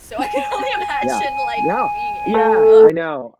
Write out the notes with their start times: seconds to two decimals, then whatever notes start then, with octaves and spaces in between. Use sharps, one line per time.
0.19 G#5
2.34 A3